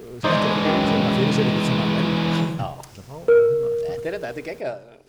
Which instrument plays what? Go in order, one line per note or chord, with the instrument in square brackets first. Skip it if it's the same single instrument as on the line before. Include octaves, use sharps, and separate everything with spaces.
[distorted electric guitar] E3 G#3 [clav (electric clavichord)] D#4 C5 D5
[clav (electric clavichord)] F#2 D#3
[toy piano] A#4